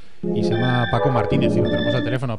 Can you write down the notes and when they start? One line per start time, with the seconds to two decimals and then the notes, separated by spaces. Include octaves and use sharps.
0.23 F3 G#3
0.52 G5 A6
0.94 G#4 B4 D5
1.31 A#2 F3 G#3 D4
1.65 D4 A6